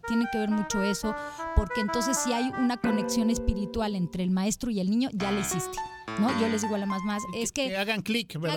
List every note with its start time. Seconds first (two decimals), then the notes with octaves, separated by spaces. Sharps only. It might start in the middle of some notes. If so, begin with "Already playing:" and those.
0.04 A#4
0.23 G5
0.51 D#4
0.70 A#4
1.03 D4
1.38 E4
1.70 B4
1.88 E4
2.16 D4
2.36 G5
2.53 G4
2.84 A#3 G4 B4 C5 A5 B5
5.20 C2
5.51 F#4
5.77 A5
6.08 A2
6.28 G2
6.63 A5
6.90 C6